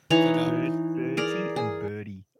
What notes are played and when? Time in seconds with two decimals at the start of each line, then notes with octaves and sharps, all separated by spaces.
0.10 E3 D#4 C#5 A#5
1.17 G#4 A#4 D5
1.56 G#4